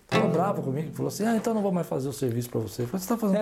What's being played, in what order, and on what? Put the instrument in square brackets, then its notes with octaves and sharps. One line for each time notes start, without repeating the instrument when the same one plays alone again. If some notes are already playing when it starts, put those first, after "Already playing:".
[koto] C3 F3 A3